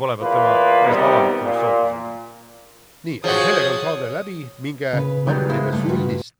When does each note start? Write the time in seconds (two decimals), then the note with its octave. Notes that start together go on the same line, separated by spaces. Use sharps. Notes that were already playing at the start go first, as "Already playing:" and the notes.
0.21 E2 A#3 F4 B4
0.87 C3 D#3 G3 B3
1.46 A#2
3.24 F3 F#4 G#4 C#5 D#6
4.93 C#3 C#4 B4
5.27 D#3 F#3 G3 B3 G4 G#4
5.49 G#3 A#3 E4 C5
5.73 G2 A3 D4
5.88 F4 F#4 B4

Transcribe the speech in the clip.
olevat tema täiesti avalik filosoofia sel teemal. nii, aga sellega on saade läbi, minge nautige sulnist